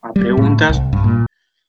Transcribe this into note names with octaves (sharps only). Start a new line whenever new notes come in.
G3
A2
C2
G2
A#2